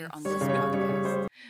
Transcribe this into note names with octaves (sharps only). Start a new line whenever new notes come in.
G3 C#5
C#3
C#5
C#3
G3 C#5
C#3 C#5
G3 C5